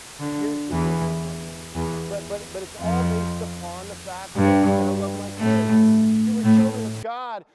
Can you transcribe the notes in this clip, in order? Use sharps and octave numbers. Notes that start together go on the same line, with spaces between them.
D3
E2 E3
E2 E3
F2 F3
G2 G3
A2 A3
A2 A3